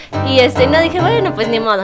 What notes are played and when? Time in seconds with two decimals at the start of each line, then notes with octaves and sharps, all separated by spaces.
0.12 G2 D3 G3 C4 D#4
0.55 F2 D3 G3 C4 D#4
0.99 C3 D#3 G#3 D4
1.42 D#3 G#3 D4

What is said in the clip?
y este, no dije, bueno, pues ni modo.